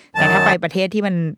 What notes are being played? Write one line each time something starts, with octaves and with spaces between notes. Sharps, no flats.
F#2 D#3 F#3 A5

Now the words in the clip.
แต่ถ้าไปประเทศที่มัน